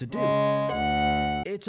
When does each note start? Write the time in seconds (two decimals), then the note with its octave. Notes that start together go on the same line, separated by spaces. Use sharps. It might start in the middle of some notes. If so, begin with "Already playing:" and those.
0.14 C#3 G#3
0.71 D2 F#5